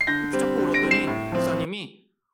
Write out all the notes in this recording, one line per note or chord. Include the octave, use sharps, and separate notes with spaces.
C7
D3 G6 A#6
G3 C4
D3
A#6 D7
G3 C4
C7 E7
A2
F3 C4